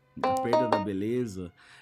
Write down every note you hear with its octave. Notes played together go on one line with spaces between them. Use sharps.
C4
D#4
D#4